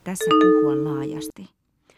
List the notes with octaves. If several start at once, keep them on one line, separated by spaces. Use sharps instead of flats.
A4
D#4
A4